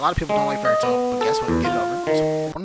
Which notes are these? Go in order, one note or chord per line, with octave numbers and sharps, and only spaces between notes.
G#3
D#5
B3
A4
E2
F4
D#3